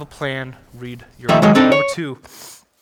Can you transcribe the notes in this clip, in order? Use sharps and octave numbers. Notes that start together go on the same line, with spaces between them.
D#2 F3 A3 D#4 E5
D#3 F#3 G#3
C4 D4 D#4 A4
C#5